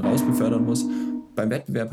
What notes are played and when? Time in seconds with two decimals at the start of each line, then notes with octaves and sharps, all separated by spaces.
0.03 B3 D4 D#4 A#4 D#5 E5